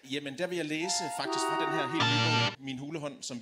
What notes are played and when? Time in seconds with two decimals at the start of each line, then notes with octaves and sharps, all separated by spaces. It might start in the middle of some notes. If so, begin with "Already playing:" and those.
0.81 F5 A5 A#5
1.25 E4 F#4 G4 A#5 D#6
2.00 A#2 G3 A5 F6